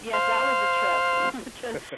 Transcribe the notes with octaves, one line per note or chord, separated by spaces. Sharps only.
C5 F5